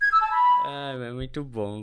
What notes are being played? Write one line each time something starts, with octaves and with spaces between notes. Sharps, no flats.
G#6
E6
A5
B5